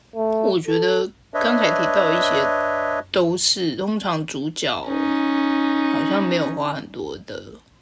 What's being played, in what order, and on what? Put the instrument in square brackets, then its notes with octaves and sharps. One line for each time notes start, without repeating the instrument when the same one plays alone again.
[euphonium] A3
A4
[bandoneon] D4 B4 C#5 D#5 E5
[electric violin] C#4 D#4